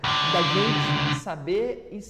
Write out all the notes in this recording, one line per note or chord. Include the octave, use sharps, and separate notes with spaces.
C#2 D3